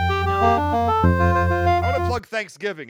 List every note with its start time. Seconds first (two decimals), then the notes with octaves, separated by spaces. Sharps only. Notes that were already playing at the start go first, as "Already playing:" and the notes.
Already playing: F2 G5
0.09 G4
0.26 G4
0.41 A#3
0.57 D4
0.72 A#3
0.88 A4
1.03 F2 C5
1.19 F4
1.35 C5
1.50 F4
1.66 F5
1.82 F5
1.97 F4